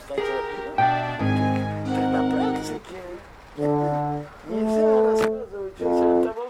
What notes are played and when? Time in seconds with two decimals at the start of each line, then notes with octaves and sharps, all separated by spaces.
0.18 G4 G#4 A#4
0.78 B2 D4 D5 E5 G5
1.19 G#2 D#3 G#3 C4 G#5
1.84 C4 A#4 F#5
3.58 D3
4.51 A3
5.80 F2